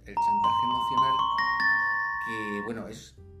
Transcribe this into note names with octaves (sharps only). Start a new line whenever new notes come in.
A#5
C6
C6
C6
C#6
A#6
A6